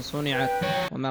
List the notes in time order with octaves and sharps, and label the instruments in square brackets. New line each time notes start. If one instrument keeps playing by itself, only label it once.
[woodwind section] B4 G5
[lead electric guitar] F3 C#5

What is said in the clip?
صنعت وما